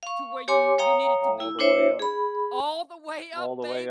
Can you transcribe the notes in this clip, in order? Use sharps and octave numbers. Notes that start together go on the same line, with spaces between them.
F5 C#6
G4 C#5 G#5 C6 D6
C#5 F5 G5 A#5 D#6
E4
D4 E4 C5 C#5 E5
G#4 B5